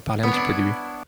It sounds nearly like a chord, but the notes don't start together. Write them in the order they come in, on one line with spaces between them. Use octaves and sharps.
B3 C#5 D4 E4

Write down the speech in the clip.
parlé un petit peu au début.